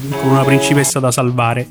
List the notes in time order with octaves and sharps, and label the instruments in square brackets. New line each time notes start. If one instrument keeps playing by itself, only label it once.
[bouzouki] C#3 F#3 C#4 E4
C#3 F#3 C#4 E4
B2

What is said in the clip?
con una principessa da salvare.